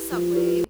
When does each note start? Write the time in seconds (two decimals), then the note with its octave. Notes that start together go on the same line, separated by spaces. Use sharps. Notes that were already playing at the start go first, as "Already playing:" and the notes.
Already playing: E4 G4 B4
0.12 F3
0.33 E4 G4 B4